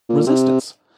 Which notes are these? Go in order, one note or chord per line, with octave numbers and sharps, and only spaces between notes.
A#2
C3